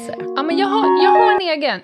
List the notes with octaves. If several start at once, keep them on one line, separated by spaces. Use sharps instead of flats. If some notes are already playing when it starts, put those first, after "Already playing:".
Already playing: A#3
F#4
C#4
C#6
F#4 A#5
G#5
F#4 D#5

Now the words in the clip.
säga? Ja, men jag har, jag har en egen.